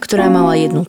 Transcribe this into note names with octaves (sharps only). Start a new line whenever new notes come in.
A#3 C#4 F#4 F5 G#5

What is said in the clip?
ktorá mala jednu